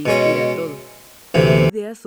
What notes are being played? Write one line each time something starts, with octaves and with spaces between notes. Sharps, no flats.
B2 G#3 C#4
D2 C3 E3